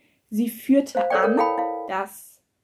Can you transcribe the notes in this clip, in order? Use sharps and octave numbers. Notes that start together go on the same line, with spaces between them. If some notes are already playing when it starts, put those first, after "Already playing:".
C5 F5
A4 C#5 D5 G5
A4 A#4 C#5
E4 A4 F5 G5 B5
E4 F5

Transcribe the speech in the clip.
Sie führte an, dass